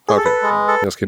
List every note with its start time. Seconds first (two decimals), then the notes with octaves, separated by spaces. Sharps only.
0.09 G#4
0.17 A4
0.26 B4
0.42 G#3
0.68 A4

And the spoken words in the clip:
Ah, Okej. Okay. Ja.